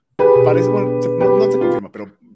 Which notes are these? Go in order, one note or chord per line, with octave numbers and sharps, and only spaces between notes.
G4 G#4 B4
B2
D4
B3
B3
G#4
C4 G4 B4
G3
C4
F4